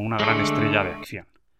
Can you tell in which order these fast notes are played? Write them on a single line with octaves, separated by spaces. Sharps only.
G#3 A3 D3